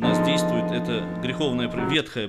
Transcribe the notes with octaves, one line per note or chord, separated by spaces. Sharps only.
D3 F3 G#3 B3 D#4
C#3 F#3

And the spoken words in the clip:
нас действуют, это греховная ветхая